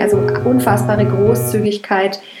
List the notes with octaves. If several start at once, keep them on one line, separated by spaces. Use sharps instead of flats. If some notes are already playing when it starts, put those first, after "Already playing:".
Already playing: G#4
B2
B2
B2
B2
B2